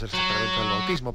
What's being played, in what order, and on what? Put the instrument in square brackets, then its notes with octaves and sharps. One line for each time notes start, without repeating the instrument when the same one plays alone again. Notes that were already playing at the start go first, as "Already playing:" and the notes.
[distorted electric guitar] F#3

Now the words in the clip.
del sacramento del bautismo,